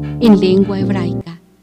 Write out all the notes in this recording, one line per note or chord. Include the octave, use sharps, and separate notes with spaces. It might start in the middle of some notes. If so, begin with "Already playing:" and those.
Already playing: D2
D3 G#3
A#1
A#2 G3 C4